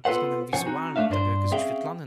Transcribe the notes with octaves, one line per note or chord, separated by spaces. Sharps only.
B3 F4 A4 B4 C5 F#5
F3 C#4 C5 F#5 G#5
C4 D#4 F#4
A3 D4 E5 F5
G2 D4 C5
C4 C#4 G#4 E5 F5 G5